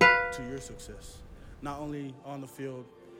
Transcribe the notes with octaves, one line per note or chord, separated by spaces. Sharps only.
B4 F5